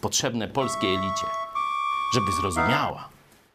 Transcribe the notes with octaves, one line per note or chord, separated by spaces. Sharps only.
E5 C#6
C#6 D6
B3 D#4 E5 F5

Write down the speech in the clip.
potrzebne polskiej elicie, żeby zrozumiała,